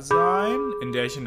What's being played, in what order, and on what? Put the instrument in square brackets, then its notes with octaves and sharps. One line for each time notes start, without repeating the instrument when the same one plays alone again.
[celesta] G#4 B5 D6 G6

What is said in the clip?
sein, in der ich in